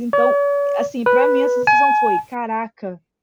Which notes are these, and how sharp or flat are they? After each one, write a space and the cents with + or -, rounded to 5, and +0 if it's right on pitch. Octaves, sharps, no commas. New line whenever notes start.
C#5 +45
B4 -5
G#5 +35